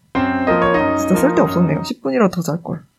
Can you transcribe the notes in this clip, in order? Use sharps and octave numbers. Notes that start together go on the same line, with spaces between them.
F#2 C4 C5
F3 A#3 D#5
C#5
D#4 D#5
F#2
F3 A#3
F#2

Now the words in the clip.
진짜 쓸데없었네요. 10분이라도 더 잘걸.